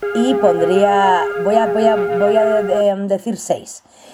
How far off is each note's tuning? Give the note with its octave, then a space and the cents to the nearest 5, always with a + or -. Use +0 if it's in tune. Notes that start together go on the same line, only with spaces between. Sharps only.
G#4 -25 F5 +0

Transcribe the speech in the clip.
Y pondría, voy a, voy a, voy a decir seis.